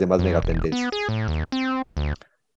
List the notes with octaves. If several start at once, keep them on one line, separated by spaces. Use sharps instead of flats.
F2
E1
B3
G#4
A2
D#2
C4
D2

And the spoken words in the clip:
demás megatendencias.